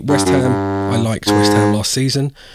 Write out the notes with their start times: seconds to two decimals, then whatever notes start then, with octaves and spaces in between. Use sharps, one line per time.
0.09 G2
0.26 F#2
0.43 G2
1.27 G#2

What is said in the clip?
West Ham, I liked West Ham last season.